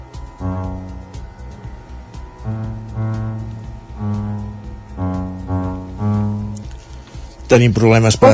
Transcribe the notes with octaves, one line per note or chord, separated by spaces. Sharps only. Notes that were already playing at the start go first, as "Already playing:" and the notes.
F#2
A2
A2
G#2
F#2
F#2
G#2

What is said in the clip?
Tenim problemes per...